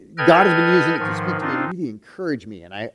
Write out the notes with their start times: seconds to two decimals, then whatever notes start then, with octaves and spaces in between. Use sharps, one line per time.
0.18 A4 B4 D#5 G5 F6 G#6
0.99 G#2 D#3 F3
1.41 C4 D4 D#4 F4